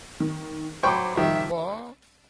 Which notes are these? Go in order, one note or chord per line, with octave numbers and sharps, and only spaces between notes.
D#3
F#3 C5 G5 B5 C#6 D6
D#3 F3 G3 E5